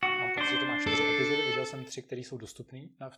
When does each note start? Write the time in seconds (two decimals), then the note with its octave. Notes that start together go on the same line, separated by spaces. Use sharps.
0.03 F#4
0.37 D4 C5
0.87 A4